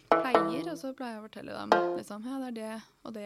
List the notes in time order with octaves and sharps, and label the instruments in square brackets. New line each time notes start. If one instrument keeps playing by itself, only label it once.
[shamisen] E3
E3
F3